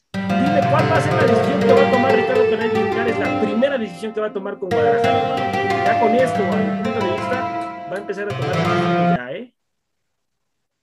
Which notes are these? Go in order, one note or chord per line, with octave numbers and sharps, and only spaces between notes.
G3
F3
D3
C3
D3
C3
F3
A#3
A3
G3
A#3
F4
G4
G4
A4
A4
A4
G4
F4
D4
C4
A#3
C4
G4
G4
F4
D4
E3
G3
A3
C4
E4
F4
E4
C3
D3
E3
F3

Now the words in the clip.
dime cuál va a ser la decisión que va a tomar Ricardo Peláez Linares, la primera decisión que va a tomar con Guadalajara, hermano, porque ya con esto, a mi punto de vista, va a empezar a tomar decisiones ya, ¿eh?